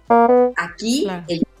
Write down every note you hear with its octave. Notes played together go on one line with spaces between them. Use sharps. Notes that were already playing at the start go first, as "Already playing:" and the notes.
A#3
B3